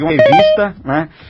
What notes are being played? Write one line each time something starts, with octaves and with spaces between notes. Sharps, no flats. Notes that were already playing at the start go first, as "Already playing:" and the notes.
D#5
C#5
G5
D#5